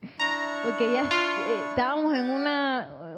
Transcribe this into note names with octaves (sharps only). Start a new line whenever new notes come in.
D4 E4 A#5 C#6
F4
G4 D5 F#5